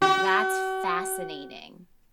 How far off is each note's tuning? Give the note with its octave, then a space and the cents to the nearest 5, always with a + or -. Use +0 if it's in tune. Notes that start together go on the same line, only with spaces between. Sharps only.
F#4 +45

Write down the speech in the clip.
That's fascinating.